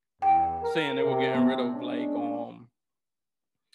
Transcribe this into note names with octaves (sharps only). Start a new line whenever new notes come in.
E2 G5
A#4
C3
B3
G#3 C#4 D4